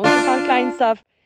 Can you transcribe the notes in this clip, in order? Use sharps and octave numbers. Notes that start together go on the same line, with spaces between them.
D4 F4